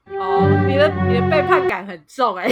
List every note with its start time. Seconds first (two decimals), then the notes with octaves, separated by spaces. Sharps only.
0.09 G4
0.37 G2 D3 F#3
0.93 F#2 C#3 F#3 F#4